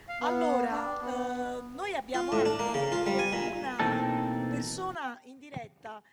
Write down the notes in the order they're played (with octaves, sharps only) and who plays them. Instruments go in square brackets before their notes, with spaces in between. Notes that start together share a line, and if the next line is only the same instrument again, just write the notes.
[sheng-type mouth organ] F5
B3
D4
B3
[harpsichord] F4
A2
D4
A#3
C#3
F4
G3
G#5
A#2
[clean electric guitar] B2 E3 A#3 C4 D#4 A4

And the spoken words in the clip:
allora eh, noi abbiamo anche eh, una persona in diretta.